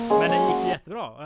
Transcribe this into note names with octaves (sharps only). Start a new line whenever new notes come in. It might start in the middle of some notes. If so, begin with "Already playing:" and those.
Already playing: A#3
G#3 C#4 G#4
C#4
F#3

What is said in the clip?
Men den gick ju jättebra.